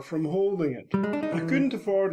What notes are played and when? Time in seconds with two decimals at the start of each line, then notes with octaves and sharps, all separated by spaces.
0.94 G3
1.03 G#3
1.13 D4
1.23 D#4
1.32 E3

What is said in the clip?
from holding it. I couldn't afford